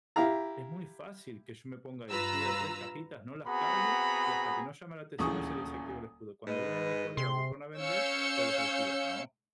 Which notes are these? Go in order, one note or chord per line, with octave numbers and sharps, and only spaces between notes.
E4 G4 F5 A#5
G2 F4 B4 A#5 E6
B3 C4 F#4 G#4 A#5 B5
D#1 D2 C#3 E3 C#6 D#6
G#2 B4 D#5
C3 G#3 C6
C#4 C#5 F5 E6 G6 C#7